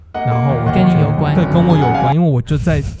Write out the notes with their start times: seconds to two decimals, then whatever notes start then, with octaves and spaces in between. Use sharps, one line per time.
0.14 A#3 D#5 F#5
0.31 A#3
0.50 D#2
0.66 D#2 D#5 F#5
0.83 D#2
1.01 D#3
1.18 F#2
1.36 G#1
1.53 F#2
1.69 C#3 G#5
1.82 F#5
1.87 G#1
1.94 F5 G#5